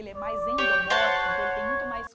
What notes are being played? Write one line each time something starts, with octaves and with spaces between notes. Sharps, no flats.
D5
G4 C#5 G5
C5 C#5 F#5 A5
C#5